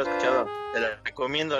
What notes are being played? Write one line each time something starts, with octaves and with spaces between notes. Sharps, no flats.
D4 F4 B4 C5
G#4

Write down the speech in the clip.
he escuchado, te la recomiendo,